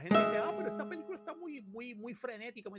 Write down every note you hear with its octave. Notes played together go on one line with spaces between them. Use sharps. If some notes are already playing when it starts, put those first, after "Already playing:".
G#3 E5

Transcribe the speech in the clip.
gente dice, ah, pero esta película está muy, muy, muy frenética. muy